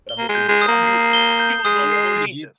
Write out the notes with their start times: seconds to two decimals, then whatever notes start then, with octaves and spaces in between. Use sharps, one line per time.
0.09 G7
0.18 A#3
0.29 G#3
0.35 G6
0.49 G#3
0.61 D#6
0.68 A#3
0.87 C7
1.13 G7
1.40 G6
1.65 G#3 D#6
1.92 C7